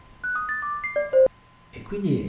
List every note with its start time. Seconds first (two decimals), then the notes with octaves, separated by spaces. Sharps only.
0.24 F#6
0.35 D#6
0.49 A6
0.62 D6
0.84 C7
0.96 D5
1.13 C5